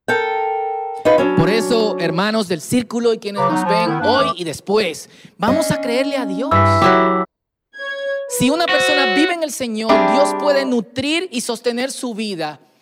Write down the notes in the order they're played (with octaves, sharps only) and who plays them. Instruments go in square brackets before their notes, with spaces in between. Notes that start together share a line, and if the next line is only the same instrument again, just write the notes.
[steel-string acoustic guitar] A4 A#4 G5
D#4 F4 B4
F#3 C#4 D4
[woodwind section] C#3 B4 C#5 A#5 D6
F#3 B3 D#4
F3
D#3 B3 E4
G2 A#3 D4 B4
F2 E3 A3 D6
[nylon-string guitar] C#4 D4 D#5
[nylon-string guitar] G2 [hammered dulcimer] E3 [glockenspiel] E6 B6
[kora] F#3 E4 G4 [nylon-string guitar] F#4 A4 E5
[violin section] C#5 G#6
B4
[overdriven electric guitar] F#4 [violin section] C5 C#5 E6
[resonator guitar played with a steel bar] G3 C4 D4 G4 G#4 E5